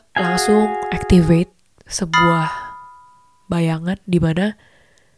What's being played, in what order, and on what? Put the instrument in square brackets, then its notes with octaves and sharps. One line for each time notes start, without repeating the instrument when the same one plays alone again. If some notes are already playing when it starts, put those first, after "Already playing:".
[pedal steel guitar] F#4 G#4 F5 G#5
[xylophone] B5 D#6 F6 A6 C7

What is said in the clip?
langsung activate sebuah bayangan di mana